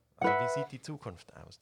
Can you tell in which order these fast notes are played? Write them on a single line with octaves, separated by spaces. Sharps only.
F#5 B4 E5